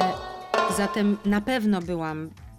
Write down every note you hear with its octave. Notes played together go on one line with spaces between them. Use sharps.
F#4
A3 F4